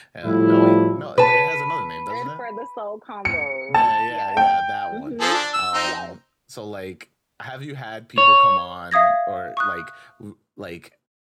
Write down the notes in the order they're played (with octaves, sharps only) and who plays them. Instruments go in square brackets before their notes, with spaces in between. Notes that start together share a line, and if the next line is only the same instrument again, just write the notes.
[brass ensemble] A2 F3 G3 E4
[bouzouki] B4 A5
[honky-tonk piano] C#7
A5
G5
[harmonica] F3 G#4 A4
D4
E6
C4 D#4
[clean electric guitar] C#5
[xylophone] E5 F5 D#6 G#6 A#6
C#6 D#6 F#6